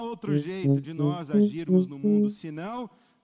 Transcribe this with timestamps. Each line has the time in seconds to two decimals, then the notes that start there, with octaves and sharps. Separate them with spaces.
0.28 D3
0.64 C#3
0.98 D3
1.33 G#3
1.69 F#3
2.04 G#3